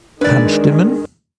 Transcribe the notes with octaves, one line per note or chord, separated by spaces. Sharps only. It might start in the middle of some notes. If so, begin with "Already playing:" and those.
D#3 G#3 D4 B4 D5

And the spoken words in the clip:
kann stimmen.